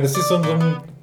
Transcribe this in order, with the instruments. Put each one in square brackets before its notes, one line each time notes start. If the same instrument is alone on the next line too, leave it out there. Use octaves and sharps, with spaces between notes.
[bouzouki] D5
A#2
B3